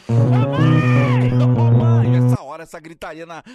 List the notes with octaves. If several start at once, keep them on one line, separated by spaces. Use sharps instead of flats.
A#2
C#3
B2
C#3
B2 D#3
B2
C#3
B2
B2
A#2
B2
A#2
B2